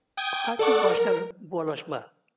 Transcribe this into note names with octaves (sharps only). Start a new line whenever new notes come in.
G5 D#6 G6 G#6
A4 D5 F#5 C#6 D6
A#4